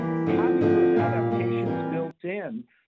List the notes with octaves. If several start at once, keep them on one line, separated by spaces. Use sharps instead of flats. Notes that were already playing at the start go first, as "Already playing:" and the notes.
Already playing: E3 G3 A#3
D3 F3 C4
D3 F3 C4
A#2 G3 A#3 F5
A#2 G3 A#3
E3 G3 C4 A#4